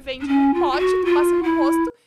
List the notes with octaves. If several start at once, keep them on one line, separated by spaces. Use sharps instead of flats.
D4
C#4
F4
F4
F#4
F4
E4